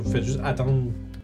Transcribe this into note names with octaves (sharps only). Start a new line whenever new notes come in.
A1 G2 G3 C4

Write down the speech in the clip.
vous faites juste attendre